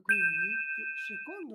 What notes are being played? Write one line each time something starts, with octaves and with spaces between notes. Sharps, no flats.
G6 D#7 E7